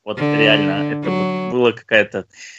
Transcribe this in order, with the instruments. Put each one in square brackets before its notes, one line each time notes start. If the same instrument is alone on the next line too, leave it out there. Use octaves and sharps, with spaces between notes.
[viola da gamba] D3
F#3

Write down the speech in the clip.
Вот реально, это вот было какая-то э,